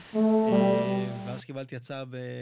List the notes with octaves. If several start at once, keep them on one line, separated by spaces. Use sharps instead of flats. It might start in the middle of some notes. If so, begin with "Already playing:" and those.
A3
G3